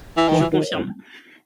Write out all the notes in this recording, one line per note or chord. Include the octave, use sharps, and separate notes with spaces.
E3
D#3
E3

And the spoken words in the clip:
je confirme.